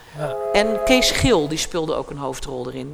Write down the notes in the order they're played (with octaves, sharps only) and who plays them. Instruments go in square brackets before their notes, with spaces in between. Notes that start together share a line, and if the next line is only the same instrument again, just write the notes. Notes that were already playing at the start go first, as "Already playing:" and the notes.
[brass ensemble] G#4 C5 E5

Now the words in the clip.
Ja. En Kees Gil, die speelde ook een hoofdrol erin.